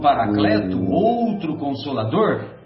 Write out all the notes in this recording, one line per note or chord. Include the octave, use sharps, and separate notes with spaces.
G#2
F#2